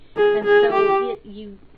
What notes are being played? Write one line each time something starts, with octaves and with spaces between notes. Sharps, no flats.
G#4
G#4
G4